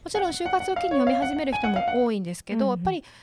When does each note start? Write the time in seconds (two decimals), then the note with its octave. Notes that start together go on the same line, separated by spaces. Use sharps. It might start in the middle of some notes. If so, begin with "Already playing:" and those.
0.15 F#5
0.46 F#5
0.60 F#5
0.76 F5
0.91 C#5
1.07 F5
1.22 F#5
1.37 F#5
1.53 G#5
1.64 F#5
1.76 F5
1.88 F#5